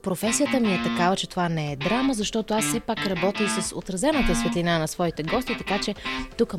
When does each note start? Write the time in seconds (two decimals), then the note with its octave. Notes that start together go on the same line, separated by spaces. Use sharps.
0.27 C3
0.46 A#2
0.65 A#2
1.81 C3
2.58 D3
2.97 D3
3.16 A#2
3.35 A2
4.13 A#2
5.28 C3
5.47 C3
5.67 C3
6.05 C3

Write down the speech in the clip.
професията ми е такава, че това не е драма, защото аз все пак работя и с отразената светлина на своите гости, така че тук